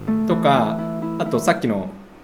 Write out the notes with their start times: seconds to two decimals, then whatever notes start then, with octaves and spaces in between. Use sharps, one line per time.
0.07 A3
0.30 E3
0.55 E4
0.78 E4
1.02 E4
1.26 E4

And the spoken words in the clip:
とかあとさっきの